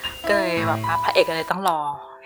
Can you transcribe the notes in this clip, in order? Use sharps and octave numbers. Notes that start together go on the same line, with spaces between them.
F7
E4
A2
B5